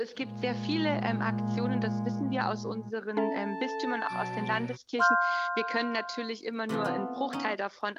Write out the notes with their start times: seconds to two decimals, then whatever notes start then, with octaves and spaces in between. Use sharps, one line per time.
0.16 A#2 G#3
3.17 C#4 A4 E5 A5 A#5
4.09 B2 F#3 D7
4.99 F5 C6 F6 G6
6.69 C3 E3 A3 F4
6.84 B3 F4
7.33 C#4 D#4